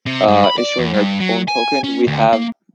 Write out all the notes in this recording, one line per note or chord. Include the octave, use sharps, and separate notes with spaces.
C3
G2
B5
D5
E2
G2
F#3
G#5
C#4
D2
A#3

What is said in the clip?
uh, issuing our own token. We have